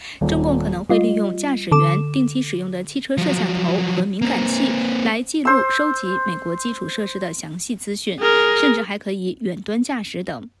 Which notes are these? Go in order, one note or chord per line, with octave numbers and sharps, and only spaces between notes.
D#1
G3 F4 D#5
D3 A4 D6 E7
F3 F#3
A#3 C4
C5 E6
G#4 A#4